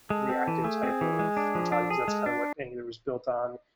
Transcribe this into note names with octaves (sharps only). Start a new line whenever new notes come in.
G#3 A4
C4
E3
A3 G#4
C4
E3
G#3
D4
F3
D4 A4
G#4
G#3
D4